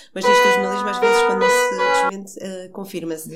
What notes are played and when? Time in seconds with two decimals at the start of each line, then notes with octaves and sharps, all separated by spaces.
0.24 B3 B4
1.02 A#4
1.41 B4
1.79 C#4 B4